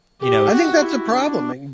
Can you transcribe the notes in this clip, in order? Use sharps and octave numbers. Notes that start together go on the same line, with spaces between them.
G4
F#4
E4
D4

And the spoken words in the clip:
you know, I think that's a problem.